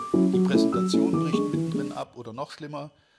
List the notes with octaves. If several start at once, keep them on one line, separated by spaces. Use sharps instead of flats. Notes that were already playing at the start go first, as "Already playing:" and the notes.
Already playing: D6
F#3 C#4 E4
F#3
A3 C#4 E4
F#3 E6
A3 C#4 E4
E3 D6
G#3 D4 C#6
E3
G#3 D4